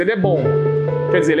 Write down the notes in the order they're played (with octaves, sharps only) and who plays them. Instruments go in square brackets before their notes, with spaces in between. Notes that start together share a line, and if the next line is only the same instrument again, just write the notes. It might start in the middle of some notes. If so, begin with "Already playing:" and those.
[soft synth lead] D3 [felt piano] G4
[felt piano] A4
A4
B4
A4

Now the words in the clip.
ele é bom. Quer dizer, ele